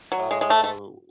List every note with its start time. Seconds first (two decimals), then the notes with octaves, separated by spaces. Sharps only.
0.12 F#3
0.31 G#3
0.41 G#3
0.50 A3
0.64 A3